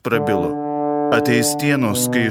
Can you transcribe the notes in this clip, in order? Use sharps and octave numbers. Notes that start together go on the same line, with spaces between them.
D3
D3
D3
B2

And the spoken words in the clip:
prabilo. Ateis dienos, kai